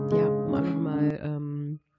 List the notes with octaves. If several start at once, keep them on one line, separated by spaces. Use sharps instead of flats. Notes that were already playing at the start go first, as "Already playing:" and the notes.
Already playing: C#3 G#3
G#3
C#4
D3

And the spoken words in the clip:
Ja, um einfach nochmal ähm,